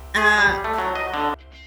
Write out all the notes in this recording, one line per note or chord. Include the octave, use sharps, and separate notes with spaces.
G#4
G3
A3
F#3
D#5
D3